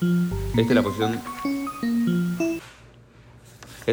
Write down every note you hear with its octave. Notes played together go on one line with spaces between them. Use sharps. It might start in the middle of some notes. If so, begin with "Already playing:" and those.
F3
G1
A#2
B3
C6
F#5
C#6
C#4
D#6
A#3
F3
E4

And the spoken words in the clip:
esta es la posición esta